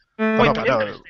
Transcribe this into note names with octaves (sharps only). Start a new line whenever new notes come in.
A3